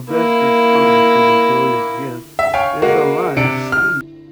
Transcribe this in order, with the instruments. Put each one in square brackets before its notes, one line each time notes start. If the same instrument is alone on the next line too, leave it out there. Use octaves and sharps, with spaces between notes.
[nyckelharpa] A#3 E4
[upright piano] E5
C#5 F5 G5 G#5
G#3 A#3 F#4
C3 D4 C#7 D7
F6